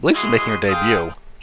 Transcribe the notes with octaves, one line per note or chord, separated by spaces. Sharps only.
G#3 E4 F#4 C6 D#6
G#4 A4 F5 G5 C6 D#6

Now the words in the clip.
believe she's making her debut.